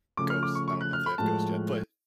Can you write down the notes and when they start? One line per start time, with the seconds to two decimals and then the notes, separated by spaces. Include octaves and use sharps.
0.17 C#3 F3 A3 D6
0.30 F6
0.43 D6
0.55 C#6
0.68 C#6
0.81 F#6
0.93 F6
1.06 B5
1.18 A2 F3 G#3 A5